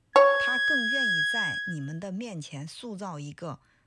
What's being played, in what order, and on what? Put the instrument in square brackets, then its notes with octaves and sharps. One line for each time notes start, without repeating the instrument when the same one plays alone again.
[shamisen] C#5 [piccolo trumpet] G#6